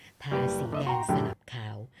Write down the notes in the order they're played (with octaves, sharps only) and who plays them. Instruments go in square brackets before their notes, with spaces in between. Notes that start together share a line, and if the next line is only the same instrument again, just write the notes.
[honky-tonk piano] F#1 [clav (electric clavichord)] G3 G4 B4
[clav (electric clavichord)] D3 D#5 E5
[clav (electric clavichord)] F#4 [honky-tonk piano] G5 A#5 C6
[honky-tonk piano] F#2 G4 G5 [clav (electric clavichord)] A2 D3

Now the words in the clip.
ทาสีแดงสลับขาว